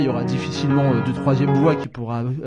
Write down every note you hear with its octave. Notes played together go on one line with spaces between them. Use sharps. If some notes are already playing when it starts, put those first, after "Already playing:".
Already playing: D#3
F#2
F#3
F#2
C#3
C#3
F#2
F#2
C#3
F#3
C#3 G#4
F#3 B4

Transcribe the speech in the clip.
Il y aura difficilement de troisième voie qui pourra